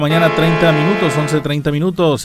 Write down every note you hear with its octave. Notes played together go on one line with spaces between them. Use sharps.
C#3 F3 G#3 A3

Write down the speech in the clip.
mañana, 30 minutos, 11.30 minutos